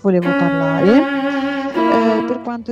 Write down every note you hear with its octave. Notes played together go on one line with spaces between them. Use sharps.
C#4
A#3 E4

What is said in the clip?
volevo parlare. Eh, per quanto